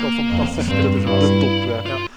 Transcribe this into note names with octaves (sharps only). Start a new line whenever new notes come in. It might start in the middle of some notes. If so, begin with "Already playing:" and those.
Already playing: A#3
F2
G2 C4
G2 E4
F4